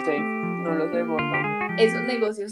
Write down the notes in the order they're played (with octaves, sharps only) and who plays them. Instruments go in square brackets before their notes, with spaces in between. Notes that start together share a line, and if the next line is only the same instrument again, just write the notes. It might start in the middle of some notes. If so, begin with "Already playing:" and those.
Already playing: [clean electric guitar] C4 [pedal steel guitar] G4
[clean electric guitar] A3
F3
D4
A#3
[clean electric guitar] D3 [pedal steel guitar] F4
[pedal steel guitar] G4
[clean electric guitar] G#3 [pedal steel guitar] G#4
[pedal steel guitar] F#4
[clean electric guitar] F3 [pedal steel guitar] G4
[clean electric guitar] A#3